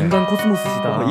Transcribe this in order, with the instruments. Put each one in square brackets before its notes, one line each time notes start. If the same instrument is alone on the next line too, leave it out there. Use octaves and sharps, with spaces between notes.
[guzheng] G3 [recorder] D#5
[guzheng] F#4
[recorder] D#5
[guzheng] G3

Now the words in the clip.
인간 코스모스시다. 어,